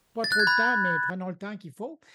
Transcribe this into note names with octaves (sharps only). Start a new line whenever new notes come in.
A6
F#6
G#6
B5